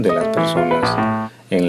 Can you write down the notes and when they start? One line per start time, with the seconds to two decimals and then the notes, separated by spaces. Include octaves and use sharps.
0.09 D#5
0.21 A3
0.37 E3
0.57 F4
0.71 B4
0.83 A#1
0.98 A2